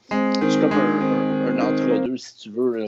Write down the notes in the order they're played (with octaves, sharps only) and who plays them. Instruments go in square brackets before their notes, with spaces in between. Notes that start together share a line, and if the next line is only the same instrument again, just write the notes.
[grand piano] G#3 [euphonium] C4
[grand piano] D#3 [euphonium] C4
[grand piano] G#3 [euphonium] D4
[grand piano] D#3 [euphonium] C4
[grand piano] D#3
D#3
A#3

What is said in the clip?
c'est comme un, un, entre-deux, si tu veux.